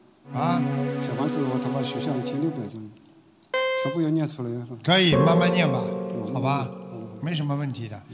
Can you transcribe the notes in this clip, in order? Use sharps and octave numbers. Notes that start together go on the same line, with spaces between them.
C#3 B3
C5
F#3 A#3 G4 A4 C5 C#5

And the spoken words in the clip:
啊？小房子我他把许下一千六百张，全部要念出来。可以慢慢念吧，好吧好吧，没什么问题的。